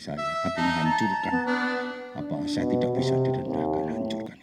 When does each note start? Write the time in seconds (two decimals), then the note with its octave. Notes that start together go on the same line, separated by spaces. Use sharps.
0.18 E5
0.57 D#4 A5
0.85 A5 A#5
1.31 B3
1.46 B3 D4
2.18 D4
2.56 B2
2.94 C3
3.44 D#2
3.88 A2